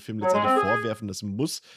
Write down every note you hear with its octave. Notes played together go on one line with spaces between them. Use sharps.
F#3
G#3
C4
G#4